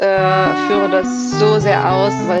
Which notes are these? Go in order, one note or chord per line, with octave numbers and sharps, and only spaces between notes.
D#3 F#4
D4
D4
B3
D#3 G4
C3 G#4
C3 A4
G#3